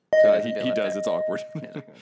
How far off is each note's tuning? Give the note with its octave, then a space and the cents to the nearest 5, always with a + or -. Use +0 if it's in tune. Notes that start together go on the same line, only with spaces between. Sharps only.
D#5 +0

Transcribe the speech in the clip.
So Uh, he he does. out. It's awkward.